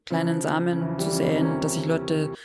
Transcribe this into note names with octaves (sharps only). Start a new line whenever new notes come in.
C#3 F3
C#3
E3
F3
E3 G3
C#3 F3
C3 E3
A#3 C#4